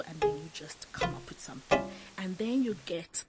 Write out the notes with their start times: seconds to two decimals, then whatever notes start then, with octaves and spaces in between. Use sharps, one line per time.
0.22 G#4
1.01 F4 B4
1.71 G3 C#4 E4 F4 B5